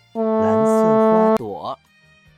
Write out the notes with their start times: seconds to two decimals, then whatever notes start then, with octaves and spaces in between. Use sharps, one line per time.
0.17 A3